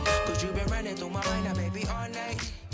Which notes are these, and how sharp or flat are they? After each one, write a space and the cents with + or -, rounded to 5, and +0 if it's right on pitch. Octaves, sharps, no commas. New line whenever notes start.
G#4 +25 C5 +0 D#5 -20
F#3 +20 C#5 +35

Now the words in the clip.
cause you been running through my mind now, baby, all night.